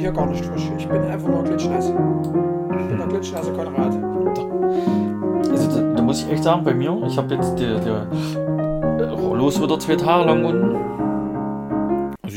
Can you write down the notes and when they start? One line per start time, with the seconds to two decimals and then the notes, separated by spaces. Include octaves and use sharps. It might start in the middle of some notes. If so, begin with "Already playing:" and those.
Already playing: D#3
0.18 F2
0.55 D#3
0.90 D#3 C#5
1.26 F2 C#4
1.45 D#4
1.62 F2 F4
1.74 F#4
1.85 F4
1.96 D#3 F#4
2.07 F4
2.34 F3 F4
2.70 F#2
3.06 F#2
3.42 F#2
3.78 G#2 F4
4.02 F#4
4.15 F#3
4.26 G#4
4.50 F#3 F4
4.62 F#4
4.75 F4
4.87 G#2
5.22 F#3 D#4
5.34 F4
5.40 D#4
5.50 C#4
5.59 D#3 D#4
5.72 C#4
5.77 D#4
5.95 D#2
6.30 D#3
6.66 F3
7.02 C3
7.31 F4
7.38 F2 F#4
7.74 F2
8.11 D#3
8.35 C#5
8.47 D#3
8.58 D#5
8.82 D#2 C#5
9.18 F#3
9.55 C2
9.90 F3
10.18 A#4
10.26 A#2 C5
10.51 A#4
10.62 C2
10.74 G#4
10.98 C#2 D#4
11.34 C#2
11.70 C#2 D#4
11.89 F4